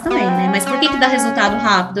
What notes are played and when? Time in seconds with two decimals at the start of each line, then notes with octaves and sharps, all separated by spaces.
0.10 B3
0.29 C4
0.48 C#4
0.66 C#4
0.85 C#4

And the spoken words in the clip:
também, né? Mas por que, que dá resultado rápido